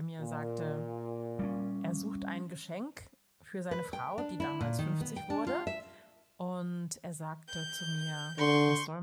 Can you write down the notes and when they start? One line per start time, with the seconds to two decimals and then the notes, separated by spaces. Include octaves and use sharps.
0.20 A#2
1.39 G3 C4 C#4
3.71 B4
3.93 G5
4.18 D4
4.40 E4
4.61 A#2
4.79 D#3
5.01 B3
5.16 G5
5.30 D4
5.47 F4
5.67 E5
7.49 G6
8.38 D3 C6 C#6 G6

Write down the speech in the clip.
mir sagte, er sucht ein Geschenk für seine Frau, die damals 50 wurde und er sagte zu mir, was soll